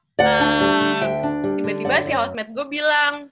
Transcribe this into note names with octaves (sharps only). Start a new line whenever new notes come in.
D2 D5 F#5
D4
G3
D3
D2 E5 G5
D4
G3
D3
F#2 D5 F#5
F#2